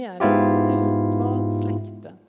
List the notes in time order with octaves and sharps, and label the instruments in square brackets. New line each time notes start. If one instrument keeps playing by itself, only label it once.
[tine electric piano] G#2 B3 E4 F4 G4